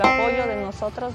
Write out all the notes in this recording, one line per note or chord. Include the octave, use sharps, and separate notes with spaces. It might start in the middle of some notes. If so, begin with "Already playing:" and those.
C4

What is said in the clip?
apoyo de nosotros